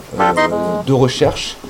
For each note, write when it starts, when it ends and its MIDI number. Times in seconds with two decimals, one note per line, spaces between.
0.19 0.30 62
0.19 0.30 65
0.19 0.30 67
0.19 0.30 69
0.37 0.45 63
0.37 0.45 75
0.37 0.45 84
0.51 0.81 56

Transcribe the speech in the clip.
euh, de recherche.